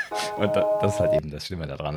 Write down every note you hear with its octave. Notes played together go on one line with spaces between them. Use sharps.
G#3 D#5 F#5
D#4
G#3
D#4